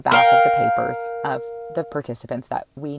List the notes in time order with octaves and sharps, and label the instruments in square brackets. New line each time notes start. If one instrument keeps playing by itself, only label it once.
[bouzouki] A#4 F5 G5